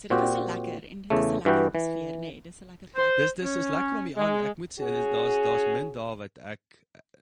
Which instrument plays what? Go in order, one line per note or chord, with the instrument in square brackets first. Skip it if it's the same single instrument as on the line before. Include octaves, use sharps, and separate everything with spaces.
[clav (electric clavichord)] A#2 C4 F#4 G4
E2 C#3 A3
G2 E3 F#4 B4 G5
E3
[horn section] C5
C#4
G#3
[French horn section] C#4 F#4 G#4